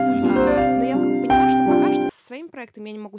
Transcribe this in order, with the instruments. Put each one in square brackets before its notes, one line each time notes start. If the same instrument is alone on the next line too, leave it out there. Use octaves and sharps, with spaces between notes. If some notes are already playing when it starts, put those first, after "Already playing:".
Already playing: [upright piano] C3 G3 D4 [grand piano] F5
[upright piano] G3 D4 F4
[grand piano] C5
D5
[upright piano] C3 [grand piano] F5
[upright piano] G3 D4 F4
[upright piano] C3 [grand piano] G5
[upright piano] G3 D4 F4